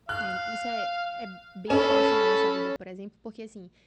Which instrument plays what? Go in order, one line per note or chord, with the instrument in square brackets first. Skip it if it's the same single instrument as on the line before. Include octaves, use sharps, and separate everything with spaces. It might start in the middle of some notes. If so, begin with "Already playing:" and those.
[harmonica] F5 [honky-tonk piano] F#6
[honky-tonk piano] C#4 [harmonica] A4 A5 B5